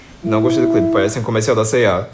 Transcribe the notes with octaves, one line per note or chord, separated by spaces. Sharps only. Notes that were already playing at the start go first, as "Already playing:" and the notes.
E4